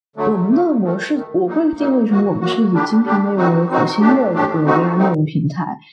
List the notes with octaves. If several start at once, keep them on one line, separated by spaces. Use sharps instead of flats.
D3 F#3 A3
D3 F#3 A3
F#2 D#3 A3
F#2 D#3 A3
A#2 F#3 A#3 D#4
A#2 F#3 A#3 D#4
F#2 F#3 A#3 F#4
F#2 F#3 A#3 F#4
D3 G3 D4 G4
D3 G3 D4 G4
F#2 F#3 C4 D#4 F#4
F#2 F#3 C4 D#4 F#4
A2 A3 D4 G4
A2 A3 D4 G4
D3 A3 C4 D#4 F#4
D3 A3 C4 D#4